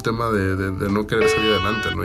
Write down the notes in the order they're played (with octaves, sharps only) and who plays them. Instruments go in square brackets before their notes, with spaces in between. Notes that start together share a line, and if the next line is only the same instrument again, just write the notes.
[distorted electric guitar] F#4 [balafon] A4